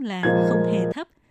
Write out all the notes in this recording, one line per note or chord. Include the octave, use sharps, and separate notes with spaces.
A#2 F3 G#3 G#6